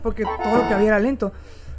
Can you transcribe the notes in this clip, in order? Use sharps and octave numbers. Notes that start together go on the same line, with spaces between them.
A4 G5 A#5 B5 C#6
F4 A4 F#5 A#5
A#1 D#2 E3